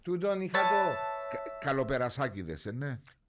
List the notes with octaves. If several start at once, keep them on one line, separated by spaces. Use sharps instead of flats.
B4 C#5 E5 A5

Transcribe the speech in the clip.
Τούτον είχα το. Κα- Καλοπερασάκηδες, ε, ναι.